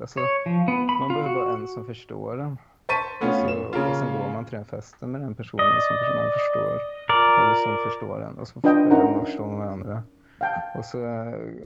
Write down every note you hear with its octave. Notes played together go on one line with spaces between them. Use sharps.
C#5
F3
B3
B5
F4
F#4
C5 A5 C#6 A6 B6 D#7
A3 B3 C#4 F4
E7
C#3 A#3 C#4 F4
D5 D#5
F4 A#4 D5
D4 F4 B4 D#5 G5
C#4 D#4 E4 A#4 F#5 A#5
F5 G5 A5